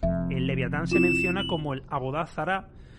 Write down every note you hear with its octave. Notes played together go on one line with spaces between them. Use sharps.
F1 F2 E5
C4 E4 F4 E7
F#7